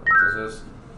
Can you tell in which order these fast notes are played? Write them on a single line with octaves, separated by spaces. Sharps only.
A#6 E6 G6 F#6